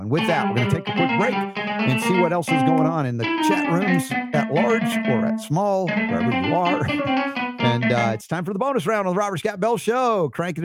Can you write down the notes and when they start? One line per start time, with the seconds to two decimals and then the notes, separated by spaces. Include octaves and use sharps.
0.19 A3
0.29 G#3
0.41 G3
0.58 G#3
0.63 G3
0.87 G#3
0.97 C4
1.09 A#3
1.21 G#3
1.33 G3
1.57 G#3
1.67 G#3
1.79 A3
1.91 A3
2.02 A#3
2.14 A#3
2.49 C4
3.24 E4
3.38 D#4
3.51 D4
3.65 C#4
3.82 B3
3.88 C4
4.11 B3
4.34 A3
4.57 A3
4.70 A3
4.81 A#3
4.92 A3
5.05 A3
5.88 G#3
5.97 A3
6.09 A#3
6.20 A#3
6.32 C4
6.44 D4
6.66 D4
6.89 D4
6.98 C#4
7.07 C4
7.17 C#4
7.36 B3
7.60 A#3
7.83 A3
7.97 G#3